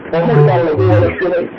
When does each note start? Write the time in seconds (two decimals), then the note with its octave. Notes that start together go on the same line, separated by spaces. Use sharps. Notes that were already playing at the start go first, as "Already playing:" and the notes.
0.15 E3
0.32 D3
0.48 B2
0.77 G#2
0.90 G#2
1.02 E2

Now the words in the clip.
oo markaa lagu wada shubay.